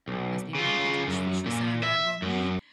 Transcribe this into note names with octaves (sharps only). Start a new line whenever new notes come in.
B1
C#3 F4
F#2
A#2
E5
F#2